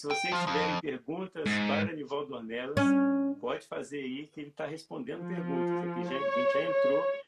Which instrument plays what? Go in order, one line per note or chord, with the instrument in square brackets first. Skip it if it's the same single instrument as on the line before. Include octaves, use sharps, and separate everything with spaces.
[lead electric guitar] G5
F3
F2
[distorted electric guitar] G#2
[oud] C#4
[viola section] F3
C#5
C#5